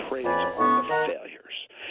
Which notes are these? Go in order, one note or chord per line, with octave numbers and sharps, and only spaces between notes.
F2 C#4 B4 D5 G#5 B5
A2 B3 C#6
D#3 F#5 A#5